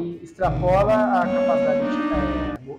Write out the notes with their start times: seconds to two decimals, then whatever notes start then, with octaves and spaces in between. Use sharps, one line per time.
0.43 A1 C3 D#3
0.87 B3
1.23 G3 A#3 B3 C#5
1.82 D4 D#4
2.13 F1 C2 F#3